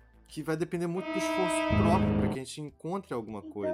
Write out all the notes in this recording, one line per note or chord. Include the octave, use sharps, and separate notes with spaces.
D#4 E4
D#1 G#2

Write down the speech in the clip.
que vai depender muito do esforço próprio para que a gente encontre alguma então, coisa.